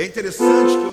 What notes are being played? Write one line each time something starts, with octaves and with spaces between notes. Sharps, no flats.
B3 F4 A4 C5